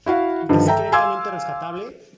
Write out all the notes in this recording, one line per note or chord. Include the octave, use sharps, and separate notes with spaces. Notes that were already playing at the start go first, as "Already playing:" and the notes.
E4 F#4 F5
G2 D3 D#3 F3
A4 E5 G5 A#5
F5 G#5 C6 D6 E6 G#6